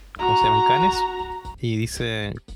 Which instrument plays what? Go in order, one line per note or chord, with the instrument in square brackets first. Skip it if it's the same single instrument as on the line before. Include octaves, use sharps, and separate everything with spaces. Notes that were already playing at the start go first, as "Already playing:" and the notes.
[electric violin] F#4 A#5